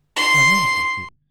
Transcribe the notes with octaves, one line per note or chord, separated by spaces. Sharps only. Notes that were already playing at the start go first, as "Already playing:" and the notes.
C6